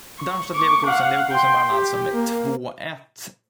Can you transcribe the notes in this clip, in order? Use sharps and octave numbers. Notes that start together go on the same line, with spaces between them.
C#6
C#6 D6
F5 F#5
G5 C6
G4
A#3